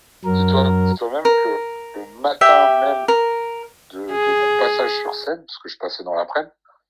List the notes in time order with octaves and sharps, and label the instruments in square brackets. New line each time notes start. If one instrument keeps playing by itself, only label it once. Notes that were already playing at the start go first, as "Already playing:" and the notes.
[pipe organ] F#2 F#3 A#4
[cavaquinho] A#4
G4 E5 G5
A#4
[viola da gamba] G#4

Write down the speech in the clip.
dis-toi, dis-toi même que le matin même de, de mon passage sur scène, parce que je passais dans l'après-midi,